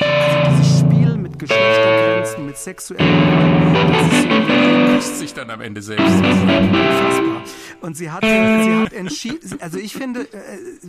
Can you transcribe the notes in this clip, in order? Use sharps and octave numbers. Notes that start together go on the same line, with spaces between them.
E2 C#3 D5
A4 C#5
E2 D3 F#3
G4 B4
F#4 A4
B3 D4
A3 C#4
B3 D4
G2 F#3 C#4 E4
B3 D4
C#4 E4
E4 G4
A3